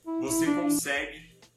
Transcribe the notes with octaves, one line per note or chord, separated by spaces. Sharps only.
E4
E4
D4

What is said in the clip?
você consegue